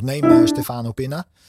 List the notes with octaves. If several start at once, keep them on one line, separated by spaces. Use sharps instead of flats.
E4
D4